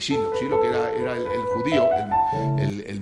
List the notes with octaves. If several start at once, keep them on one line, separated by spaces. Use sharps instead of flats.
A4
B4
A4
A4
B4
B4
B4
E5
F#5
A5
C#3 A3 C#4 E4